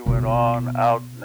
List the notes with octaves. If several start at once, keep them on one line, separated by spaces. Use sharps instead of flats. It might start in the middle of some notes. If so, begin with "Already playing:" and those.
B2 B3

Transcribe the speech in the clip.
went on out and